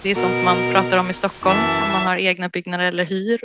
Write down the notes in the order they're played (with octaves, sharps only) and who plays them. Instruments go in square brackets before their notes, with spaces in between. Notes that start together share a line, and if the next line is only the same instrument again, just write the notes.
[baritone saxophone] B2 [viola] A#4
[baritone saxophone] F#2 [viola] E3 [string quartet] E5 A5